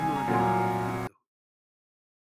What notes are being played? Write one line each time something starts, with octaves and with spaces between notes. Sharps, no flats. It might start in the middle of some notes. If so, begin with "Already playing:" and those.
Already playing: C2 G#5
A#5
A#2 F#3 A#3
C6
A#5